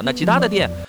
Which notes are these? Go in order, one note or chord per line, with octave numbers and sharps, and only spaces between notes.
B3
F3
D5
F2